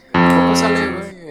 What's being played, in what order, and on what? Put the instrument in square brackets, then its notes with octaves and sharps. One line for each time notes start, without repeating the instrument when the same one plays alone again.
[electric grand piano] F2